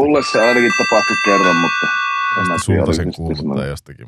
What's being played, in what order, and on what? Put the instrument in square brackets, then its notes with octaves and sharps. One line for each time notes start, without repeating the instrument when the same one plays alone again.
[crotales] D6
G6
B6
G6
D6 E7
D6
G6
C#6
F#6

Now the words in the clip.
mulle se ainakin tapahtui kerran, mutta... Vasta sulta sen kuullut tai jostakin.